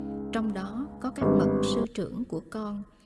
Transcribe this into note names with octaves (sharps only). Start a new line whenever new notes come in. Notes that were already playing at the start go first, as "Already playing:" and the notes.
Already playing: C#2 C#3 G#3 D#4
G#1 G2 G3 B3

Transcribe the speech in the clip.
Trong đó có các bậc sư trưởng của con